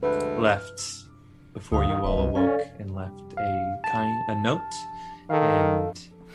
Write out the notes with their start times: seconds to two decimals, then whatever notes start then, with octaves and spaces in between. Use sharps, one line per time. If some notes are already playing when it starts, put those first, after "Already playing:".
0.03 D2 G#3 A3 B4
1.72 D2 F5 D#6
1.89 D#3
2.04 D1 B4 D#5
2.17 C2 D#5
2.35 C#4 A4 D5 F5
3.37 F5
3.84 A5
5.30 D#3 A4 F5